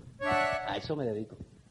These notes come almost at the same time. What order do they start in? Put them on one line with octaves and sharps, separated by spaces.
C#5 D4 E5 F#5